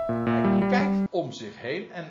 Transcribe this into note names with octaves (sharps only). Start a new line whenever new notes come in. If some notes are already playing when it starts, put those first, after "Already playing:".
Already playing: E5
A#2
A#2
G3
G3
G3